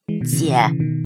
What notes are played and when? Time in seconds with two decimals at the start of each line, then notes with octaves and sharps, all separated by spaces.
0.08 E3 G#3
0.21 B2 D#3
0.32 C#3 E3
0.44 C#3 E3
0.63 C#3 E3
0.80 B2 D#3